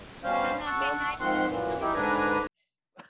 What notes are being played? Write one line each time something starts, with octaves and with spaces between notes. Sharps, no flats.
B2 G3 C#4 C5 F5
F#5 A5 C#6 E6
G#2 D#3 F3 C4 F#5 C6
F#2 A#2 E3
F#2 D#4 E4 G4
G#2 D3 D4 B4 G#5 A#5